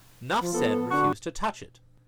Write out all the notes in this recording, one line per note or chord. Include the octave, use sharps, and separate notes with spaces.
F3
B3 A4
D3 F#4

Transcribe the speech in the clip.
Nuphsed refused to touch it.